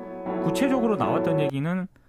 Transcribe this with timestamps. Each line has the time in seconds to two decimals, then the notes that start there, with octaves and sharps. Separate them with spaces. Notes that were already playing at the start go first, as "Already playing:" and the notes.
Already playing: F#3 B3 E4 A4 C#5
0.26 F#3 B3 E4 A4 C#5
1.00 F#3 B3 E4 A4 C#5